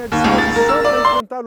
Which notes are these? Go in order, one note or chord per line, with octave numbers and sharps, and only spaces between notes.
D#2
C#2
A6
A#4
E6
D5
C6